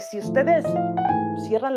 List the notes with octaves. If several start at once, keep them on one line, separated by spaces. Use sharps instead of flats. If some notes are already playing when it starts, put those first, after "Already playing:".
Already playing: E5
A2 F3 A3
A2 F3 A3 D#5
F5
F#5
G5
G#2 E3 A3 G#5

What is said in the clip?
si ustedes cierran